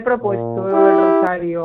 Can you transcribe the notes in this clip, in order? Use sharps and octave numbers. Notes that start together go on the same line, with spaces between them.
A#2
E4 G4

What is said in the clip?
propuesto el rosario.